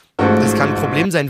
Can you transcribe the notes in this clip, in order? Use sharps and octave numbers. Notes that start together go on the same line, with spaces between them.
A1 G#2 F3 F#4 A4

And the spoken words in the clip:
Das kann ein Problem sein.